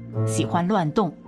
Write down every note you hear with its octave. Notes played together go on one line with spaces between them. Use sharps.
A2